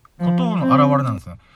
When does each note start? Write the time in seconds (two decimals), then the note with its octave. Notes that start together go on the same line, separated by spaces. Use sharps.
0.20 F3
0.62 C4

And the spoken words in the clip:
ことの表れなんですよ。